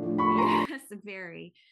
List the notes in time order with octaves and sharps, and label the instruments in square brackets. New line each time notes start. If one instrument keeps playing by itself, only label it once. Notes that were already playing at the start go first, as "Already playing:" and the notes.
Already playing: [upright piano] A2 F3 A3 D4
B5 C#6
A#5 C6